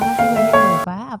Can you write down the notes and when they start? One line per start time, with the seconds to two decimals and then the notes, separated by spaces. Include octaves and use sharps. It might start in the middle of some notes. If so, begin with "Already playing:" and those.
0.01 G5
0.19 F5
0.36 E5
0.53 C#5